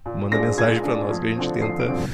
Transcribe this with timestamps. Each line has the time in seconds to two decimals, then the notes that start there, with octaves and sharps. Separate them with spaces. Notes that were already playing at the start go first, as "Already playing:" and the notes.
0.06 A#2
0.32 G#3 D4 A#6
0.58 A#2 G#6
0.84 G#3 D4
1.10 F2
1.36 D3 F3 C4
1.62 F2 C7
1.80 D7
1.88 D3 F3 C4